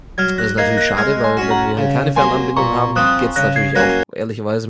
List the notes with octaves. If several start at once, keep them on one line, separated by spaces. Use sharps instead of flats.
F#3 F6 G#6
F#6 A#6
A#3 D#4 G#6 C7
F#6 A#6
G#3 F6 G#6
G#5 C6
C#4 F#4
F#5 A#5
C#3
F#3 A#3 G#5 C6
A#2 A#5 C#6
F3 C4 D#6 F#6
C#3 F#6 A#6
G#6 C7
F#3 A#3 C#4 G#4 F#6 A#6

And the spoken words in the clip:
das ist natürlich schade, weil wenn wir hier keine Fernanbindung haben, geht's natürlich auch ehrlicherweise